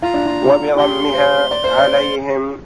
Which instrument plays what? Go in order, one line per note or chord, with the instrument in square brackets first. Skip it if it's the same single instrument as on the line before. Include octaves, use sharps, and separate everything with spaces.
[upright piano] F4 [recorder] A#5
[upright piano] D4
F4
[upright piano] G4 [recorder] C6
[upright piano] C5
D5
C5
D5